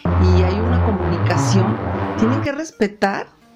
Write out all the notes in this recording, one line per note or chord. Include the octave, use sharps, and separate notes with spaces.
F2
E2
G2
A2
C#3
A#2
A2
G2
F2
G2
A2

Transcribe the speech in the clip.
y, hay una comunicación, tienen que respetar,